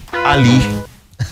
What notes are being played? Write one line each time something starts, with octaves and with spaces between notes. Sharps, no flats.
F4 B4
G#2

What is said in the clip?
ali